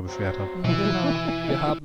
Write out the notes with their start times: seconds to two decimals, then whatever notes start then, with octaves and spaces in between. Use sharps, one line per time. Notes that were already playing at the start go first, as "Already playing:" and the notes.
0.07 F#3 C4
0.64 B2 E3 E5
1.54 E6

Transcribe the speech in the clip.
beschwert habe. Mm, Genau. wir haben